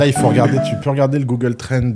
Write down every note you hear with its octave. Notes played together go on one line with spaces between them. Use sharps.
D3 G3 A#3 D4 F#5
E5